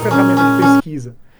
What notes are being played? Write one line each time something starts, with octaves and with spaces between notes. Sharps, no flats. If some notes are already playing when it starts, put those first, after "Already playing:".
Already playing: A#2 G#3 D#4
C#4
C#4
C#4